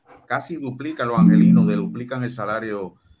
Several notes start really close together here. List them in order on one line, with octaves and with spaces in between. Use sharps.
F3 A3 D4